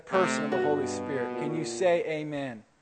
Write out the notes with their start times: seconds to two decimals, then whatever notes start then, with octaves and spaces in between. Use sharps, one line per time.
0.11 C3 A3
0.52 G2 B2 F#4
1.31 A#2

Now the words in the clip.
person of the Holy Spirit. Can you say amen?